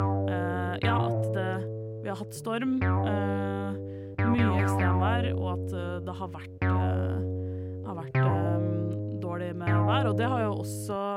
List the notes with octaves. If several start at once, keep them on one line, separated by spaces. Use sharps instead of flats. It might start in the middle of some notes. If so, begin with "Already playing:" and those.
Already playing: G2
F#2
G2
G2
A#2
A2
D3
C#3
G2
F#2
G2
G2
G2
F#2
G2
F#2
F#2
G2
C3
C3
G2
G#2
G#2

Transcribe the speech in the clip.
uh, Ja, at det, vi har hatt storm, uh, mye ekstremvær, og at det har vært har vært um, dårlig med vær. Og det har jo også